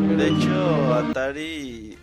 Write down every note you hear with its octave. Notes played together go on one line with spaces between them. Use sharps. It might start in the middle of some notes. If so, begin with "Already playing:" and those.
Already playing: G2 D#3 G3 D#4
D#3 A#3 D4 D#4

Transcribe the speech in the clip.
Era De hecho. Atari.